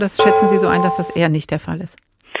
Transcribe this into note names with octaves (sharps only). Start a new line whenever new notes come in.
A4 G5 C6